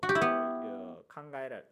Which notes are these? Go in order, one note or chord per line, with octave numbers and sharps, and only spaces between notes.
F#4
G4
E4
B3